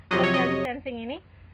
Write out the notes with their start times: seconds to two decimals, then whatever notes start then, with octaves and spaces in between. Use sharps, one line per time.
0.11 F2 C3 F#3 D#5
0.24 C#5
0.34 D#5